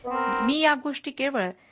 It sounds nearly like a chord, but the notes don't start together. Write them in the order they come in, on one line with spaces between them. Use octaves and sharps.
B3 C4 A#4